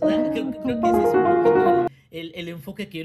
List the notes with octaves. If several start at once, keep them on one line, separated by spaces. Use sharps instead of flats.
D#4
F4
G#4
A#4
F#4
F4
A#4
F#4
F4